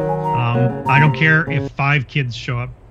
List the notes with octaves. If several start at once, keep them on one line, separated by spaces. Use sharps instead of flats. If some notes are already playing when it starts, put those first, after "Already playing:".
Already playing: D#3 F#3
G#5
A#5
F#3 A#3
C#3
C3 A#5
A#2
C3
C#3